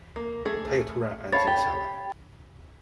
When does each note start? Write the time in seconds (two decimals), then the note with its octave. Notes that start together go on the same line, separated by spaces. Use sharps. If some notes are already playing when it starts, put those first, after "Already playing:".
0.16 A#3
0.45 A3 G#4
1.32 C#5 F5 A5 B5 A6
1.47 G4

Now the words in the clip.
她也突然安静下来。